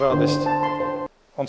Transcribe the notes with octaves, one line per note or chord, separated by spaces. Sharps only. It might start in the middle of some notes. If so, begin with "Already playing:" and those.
Already playing: C6
D3 C5
C5
A5
C6
C5